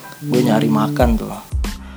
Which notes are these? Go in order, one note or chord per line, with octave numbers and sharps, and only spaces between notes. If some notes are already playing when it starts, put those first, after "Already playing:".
D3